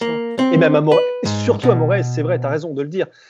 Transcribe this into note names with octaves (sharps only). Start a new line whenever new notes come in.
A#3
C4
B4
G#2
B2